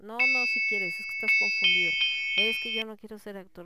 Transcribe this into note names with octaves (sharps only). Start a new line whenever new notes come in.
C#7 E7
C#7 E7
D#7 G7
D#7 G7
D#7 G7